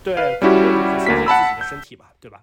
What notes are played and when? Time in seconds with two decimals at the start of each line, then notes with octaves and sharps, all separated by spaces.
0.17 B4 F5
0.42 G3 C#4 E4 F#4 G4
1.06 D2 A#3 B6
1.26 F#5 A5 B5 E6
1.61 G6